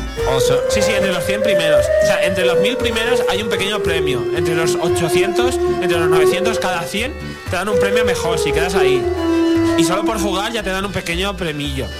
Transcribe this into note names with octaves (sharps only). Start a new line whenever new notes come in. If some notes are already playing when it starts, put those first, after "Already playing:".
A#4
B4
C5
C5
D5
C5
D5
E5
D#5
D5
B4
A#4
A#4
B4
B4
A#4
G#4
G4
F#4
F4
F#4
C5
B4
B4
A#4
G#4
G#4
G4
F#4
F4
E4